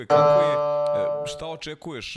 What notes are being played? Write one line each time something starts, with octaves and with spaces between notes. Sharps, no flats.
D3